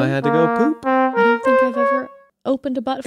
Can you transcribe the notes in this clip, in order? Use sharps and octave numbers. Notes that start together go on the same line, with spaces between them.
A#3
C4
A#4
C5
C#5